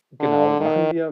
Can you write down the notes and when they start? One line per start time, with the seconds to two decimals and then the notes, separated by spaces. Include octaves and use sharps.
0.20 D3
0.60 D#3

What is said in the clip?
Genau, machen wir.